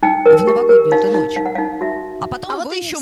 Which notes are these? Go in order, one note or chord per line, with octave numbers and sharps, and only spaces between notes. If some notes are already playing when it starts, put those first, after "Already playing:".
D#4 G5
A#4
G4
A#4
D#4 F5
D#4
D#4 F5
F#5
F5
D#4
F#4 E5